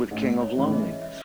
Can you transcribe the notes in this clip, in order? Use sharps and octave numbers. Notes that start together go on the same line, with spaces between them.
A1 D#5
C#5
A2 E3 G#3 C#4
D#5
E5
D#5
E5